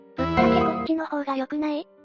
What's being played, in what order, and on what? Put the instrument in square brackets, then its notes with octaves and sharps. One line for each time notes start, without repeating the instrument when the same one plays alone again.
[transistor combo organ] E2 E4
[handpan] G3 A#3 [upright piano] C5 F#5 C7
[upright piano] D#6